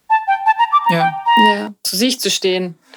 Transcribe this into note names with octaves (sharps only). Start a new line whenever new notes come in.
A5
G5
A5
A#5
D6
A#5
G5
A#5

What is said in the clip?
Ja. Ja, zu sich zu stehen.